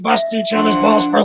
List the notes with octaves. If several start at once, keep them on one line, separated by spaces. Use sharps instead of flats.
E5
F3 D4 F#5 C6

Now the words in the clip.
busted each other's balls for a